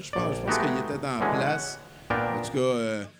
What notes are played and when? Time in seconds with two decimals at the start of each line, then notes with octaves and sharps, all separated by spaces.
0.13 A#1 D5
0.48 G#3 A3 B3 D#4 F#4 G4
1.20 B2 D3 E3 G#3 C#4
1.47 F#5
2.10 A#2 B3 D4 A#4 G5 A5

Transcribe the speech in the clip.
Je pense, qu'il était dans la place. En tout cas, euh,